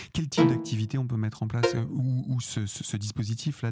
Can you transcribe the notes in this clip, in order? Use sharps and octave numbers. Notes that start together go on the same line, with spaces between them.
D#3 E3 A3 A#3 E4 A#4
F4 A#4 C5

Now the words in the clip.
Quel type d'activité on peut mettre en place euh, ou, ou ce, ce, ce dispositif-là